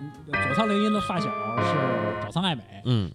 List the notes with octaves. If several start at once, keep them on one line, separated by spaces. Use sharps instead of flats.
G2 D5 G6 B6 D#7
C#5 D#6
G#3 A3 D6
G#2 C#3 F3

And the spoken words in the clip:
佐仓绫音的发小是沼仓爱美，嗯。